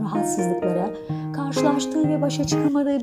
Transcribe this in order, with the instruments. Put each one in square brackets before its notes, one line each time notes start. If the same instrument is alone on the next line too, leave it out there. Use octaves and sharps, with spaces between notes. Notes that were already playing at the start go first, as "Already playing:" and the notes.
Already playing: [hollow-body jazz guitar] D#3
D#4 F4
F4 A#4
D#4 A#4 D#5
D#3
C4 G#4 C5
D#3
D#3 D#4 G#4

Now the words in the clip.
rahatsızlıkları, karşılaştığı ve başa çıkamadığı